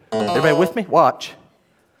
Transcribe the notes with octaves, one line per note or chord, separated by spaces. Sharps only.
A2
G#2
F3
D#3
E3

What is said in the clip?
Everybody with me? Watch.